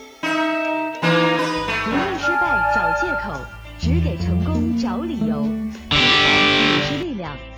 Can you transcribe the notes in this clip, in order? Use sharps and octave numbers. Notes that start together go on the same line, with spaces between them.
D#4 E5
E3 A#3 D#4
D#4 B4
A3
F#2 C#3
D5 G#5 A5 F6
E2
F2
A#3
A3
D3 G4